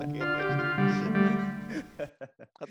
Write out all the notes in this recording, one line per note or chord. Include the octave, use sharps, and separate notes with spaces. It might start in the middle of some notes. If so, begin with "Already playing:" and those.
Already playing: D3
D4 F4
G4
D3
F4
D3 G3
A3
G3